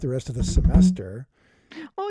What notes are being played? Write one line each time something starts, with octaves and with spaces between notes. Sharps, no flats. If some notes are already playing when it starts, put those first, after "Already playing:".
F#3
E3
D3
E3
F#3